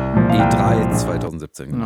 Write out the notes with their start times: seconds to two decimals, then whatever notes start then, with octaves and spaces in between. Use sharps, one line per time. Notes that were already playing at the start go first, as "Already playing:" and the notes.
Already playing: C2
0.14 A#2 F3
0.30 F5
0.39 C2 G5
0.65 A#2 F3
0.92 A#1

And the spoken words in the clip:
E3 2017, genau.